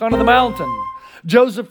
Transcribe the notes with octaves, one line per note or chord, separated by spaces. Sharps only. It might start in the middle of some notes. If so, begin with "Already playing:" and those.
A#1 C4 A#4 C5
C6